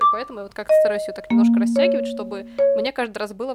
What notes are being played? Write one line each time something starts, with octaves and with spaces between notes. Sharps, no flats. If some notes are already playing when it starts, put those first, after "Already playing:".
D6
D#5
A#3
C#5
C#5